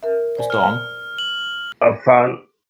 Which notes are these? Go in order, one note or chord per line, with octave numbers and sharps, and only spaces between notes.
A#4 E5
C5 D5 G#5
F6
F#7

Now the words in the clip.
på stan. Vad fan.